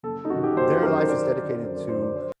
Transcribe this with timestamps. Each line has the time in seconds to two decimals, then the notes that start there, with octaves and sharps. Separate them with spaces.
0.03 F#1 A4
0.25 D#4
0.30 F#2 D#3 F#4
0.44 G4
0.57 F#1 C5
0.83 F#2 D#3 A#4
0.97 C5
1.09 F#2 D5
1.36 D3 F#3 D5
1.51 A#4
1.63 F#2 C5
1.76 D5
1.89 D3 F#3 C5
2.02 D5
2.16 C5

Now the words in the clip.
their life is dedicated to